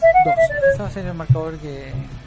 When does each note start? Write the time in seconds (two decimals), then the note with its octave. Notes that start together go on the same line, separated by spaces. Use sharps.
0.02 E5
0.14 F#5
0.25 F5
0.37 E5
0.49 D5
0.61 C#5